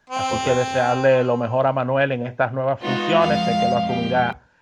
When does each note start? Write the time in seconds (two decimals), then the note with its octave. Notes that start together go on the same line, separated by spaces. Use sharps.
0.10 C4
2.81 G#3 B3 D#4 F4 F#4
3.21 F2 G#3 F5
3.87 G4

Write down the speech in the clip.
Así que desearle lo mejor a Manuel en estas nuevas funciones. Sé que lo asumirá